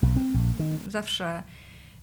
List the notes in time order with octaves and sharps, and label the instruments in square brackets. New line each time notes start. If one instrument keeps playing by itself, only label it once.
[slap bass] B1
C4
A#1
D#3